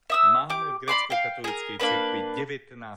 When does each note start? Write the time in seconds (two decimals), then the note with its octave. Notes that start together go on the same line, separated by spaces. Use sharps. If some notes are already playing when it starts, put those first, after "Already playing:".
0.10 E5 D#6 E6
0.50 G4 D6
0.88 D5 B5 C6 D6
1.10 F5 G5
1.44 G#4 A#4
1.80 A#3 D4 B4 B5